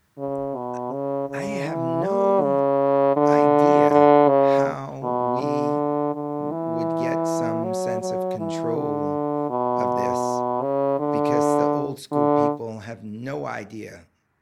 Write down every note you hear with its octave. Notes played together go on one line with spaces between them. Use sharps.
C#3
B2
C#3
C#3
E3
G3
C#3
D3
D3
C#3
B2
D3
D3
E3
F#3
F#3
E3
D3
B2
C#3
D3
D3